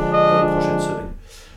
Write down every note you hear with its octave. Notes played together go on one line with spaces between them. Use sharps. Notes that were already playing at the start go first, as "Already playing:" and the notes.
Already playing: D3 F3 G#3 D4
D#5